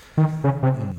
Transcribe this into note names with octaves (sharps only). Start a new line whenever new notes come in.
D#3
C#3
C3